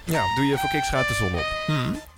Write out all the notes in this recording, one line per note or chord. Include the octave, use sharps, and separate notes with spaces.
A#5
G5
D5
D#5